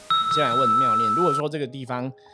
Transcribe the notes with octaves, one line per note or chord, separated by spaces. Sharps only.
E6
E6
E6